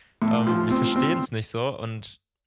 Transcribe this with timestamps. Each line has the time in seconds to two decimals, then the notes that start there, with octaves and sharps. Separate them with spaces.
0.22 A2
0.47 F3
0.71 C4
0.96 C4